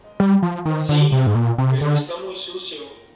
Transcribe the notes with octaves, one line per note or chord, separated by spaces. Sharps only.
G3
F3
D#3
D3
C3
G#2
A#2
C3
D3